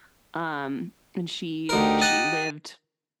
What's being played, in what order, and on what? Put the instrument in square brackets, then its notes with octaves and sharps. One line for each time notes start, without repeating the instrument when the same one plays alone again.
[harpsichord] D2 A#4 [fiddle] D#4 G4
[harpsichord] D#5 F#5 [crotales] A6 D#7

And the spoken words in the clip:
um, and she she lived